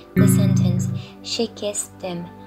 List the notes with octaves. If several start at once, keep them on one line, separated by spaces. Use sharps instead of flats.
G#2 C3 F#3